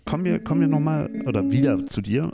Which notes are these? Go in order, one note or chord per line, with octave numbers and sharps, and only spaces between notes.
A3
A3
C#4
A3
A3
A3
C#4
C#4